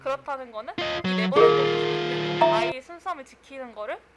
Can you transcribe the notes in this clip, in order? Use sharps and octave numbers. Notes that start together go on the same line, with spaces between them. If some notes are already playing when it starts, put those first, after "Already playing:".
F4 D#5
F#3
D#3 F4 G#4 A#4
E5 A#5